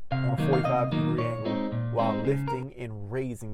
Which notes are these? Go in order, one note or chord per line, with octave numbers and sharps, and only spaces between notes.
C3 F5
D#3 F#3 A#3 D#4
F5
C3 D#5
D#3 F#3 A#3 D#4
A#2 C#5
G#3 C4 D#4
A#2
G#3 C4 D#4
C#3
A#4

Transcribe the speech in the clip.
on a 45 degree angle while lifting and raising.